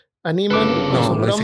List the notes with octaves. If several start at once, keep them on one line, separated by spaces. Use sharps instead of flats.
G1 C#3 A#3 A4 B4 D6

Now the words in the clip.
Animan con No, sus no dice.